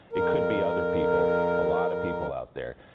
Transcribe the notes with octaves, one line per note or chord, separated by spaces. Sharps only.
F2 A#4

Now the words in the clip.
it could be other people, a lot of people out there